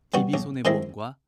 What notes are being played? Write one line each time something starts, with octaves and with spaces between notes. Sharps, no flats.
G3 B3 F#4
B1
D3 D#3 G#3 C4 E4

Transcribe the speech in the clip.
DB손해보험과